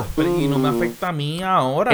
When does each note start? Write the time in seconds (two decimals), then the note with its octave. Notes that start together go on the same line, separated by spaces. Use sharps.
0.17 D#3
0.25 F3
0.40 C#3
0.56 C3
0.71 A#2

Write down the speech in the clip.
no- pero- y no me afecta a mí ahora.